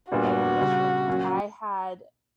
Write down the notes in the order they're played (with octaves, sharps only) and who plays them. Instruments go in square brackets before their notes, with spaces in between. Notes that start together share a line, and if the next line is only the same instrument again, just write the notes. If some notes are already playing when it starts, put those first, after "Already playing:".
[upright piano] A#2 G3 B3 D4 [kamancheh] F#4
[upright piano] C#3 G3 C#4
A#2 F#3 C#4